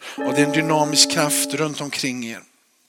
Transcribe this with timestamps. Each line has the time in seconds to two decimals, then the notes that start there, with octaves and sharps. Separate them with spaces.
0.18 C#4 A4 D5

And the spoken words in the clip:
Och det är en dynamisk kraft runt omkring er.